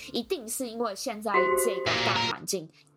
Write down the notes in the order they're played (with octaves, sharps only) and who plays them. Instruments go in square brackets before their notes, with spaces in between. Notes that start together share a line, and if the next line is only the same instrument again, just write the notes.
[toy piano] F#4 G4 C5
[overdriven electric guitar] A#2
A#4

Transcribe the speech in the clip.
一定是因为现在这个大环境。